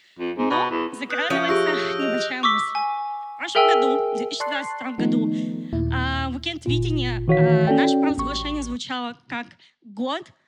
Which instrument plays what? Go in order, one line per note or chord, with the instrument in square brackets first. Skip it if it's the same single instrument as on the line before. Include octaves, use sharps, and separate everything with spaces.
[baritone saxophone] F2
G#2
B2
E2
[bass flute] B4 [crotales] D#6 F#6 G6
[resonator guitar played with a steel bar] F3 C#4 C#5 [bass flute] E5 [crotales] G6 D#7
[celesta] F4 G4 G#4 [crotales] E6 A#6 D7
[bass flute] D#5 [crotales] F7
[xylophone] C#6 D6 E6 B6 G7
G#5
G#4 A#4 E5 G5 G#5 E6
[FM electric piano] D5 A5 C6 C#6 F#6 C7
D#3 F3 A3 B3 D#4
D#2 A#2 E4
[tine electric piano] G1 A#2 F4
D#3 E3 F#4 C#5 F5 B6
C#4 F#4 A4 D5 G5
A1 C#6